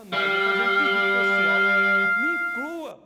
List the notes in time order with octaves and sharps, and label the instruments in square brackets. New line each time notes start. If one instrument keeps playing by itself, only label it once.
[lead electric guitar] G3 [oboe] F5